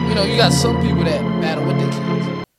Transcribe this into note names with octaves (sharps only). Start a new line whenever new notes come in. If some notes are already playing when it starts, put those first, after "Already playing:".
Already playing: E2 C#3 F3 A#3 B5
C#3 F3 A3 C6
G#2